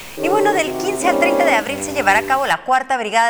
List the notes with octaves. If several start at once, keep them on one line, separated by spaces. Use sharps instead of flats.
D3 D#3 C#4 G4 A4 C#5
C3 D#3 F#4 G4
G3 A#3 C4 C#4 D#4
G2